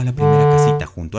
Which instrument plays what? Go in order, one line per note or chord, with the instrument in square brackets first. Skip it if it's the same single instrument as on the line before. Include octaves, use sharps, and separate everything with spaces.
[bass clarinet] D3